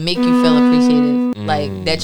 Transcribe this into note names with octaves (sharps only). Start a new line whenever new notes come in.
B3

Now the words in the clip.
make you feel appreciative, like that Mm.